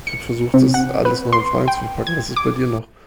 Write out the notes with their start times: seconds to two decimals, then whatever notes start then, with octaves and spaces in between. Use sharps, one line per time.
0.07 C#7
0.54 C3
0.74 F#5
1.05 B4
1.33 C6
1.68 G5
2.07 G#6
2.36 D6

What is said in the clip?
Ich habe versucht, das alles noch in Fragen zu verpacken. Was ist bei dir noch?